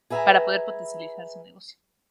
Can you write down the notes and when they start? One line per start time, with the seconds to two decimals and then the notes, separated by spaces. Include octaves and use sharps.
0.10 G#4 B4 E5 F#5 G#5 A#5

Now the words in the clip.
para poder potencializar su negocio.